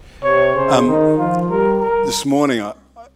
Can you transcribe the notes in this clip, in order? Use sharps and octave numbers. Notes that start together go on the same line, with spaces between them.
C3 C#5
C#3 C5
D#3 D#4
F3 F4
G3 A#4
A#4